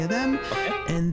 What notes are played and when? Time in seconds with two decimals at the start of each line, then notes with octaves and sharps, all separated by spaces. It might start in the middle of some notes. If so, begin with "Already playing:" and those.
Already playing: G2 F3
0.10 C5
0.32 G#4
0.55 G4
0.70 G#4
0.77 G4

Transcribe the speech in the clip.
of them. Okay. And